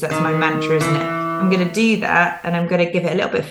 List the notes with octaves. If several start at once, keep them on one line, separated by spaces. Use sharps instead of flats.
D#3
E3